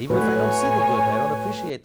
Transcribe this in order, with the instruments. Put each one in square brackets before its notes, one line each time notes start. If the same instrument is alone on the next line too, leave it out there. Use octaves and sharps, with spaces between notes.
[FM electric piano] A2 [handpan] A3 F#4 B4 [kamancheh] C#5 G#5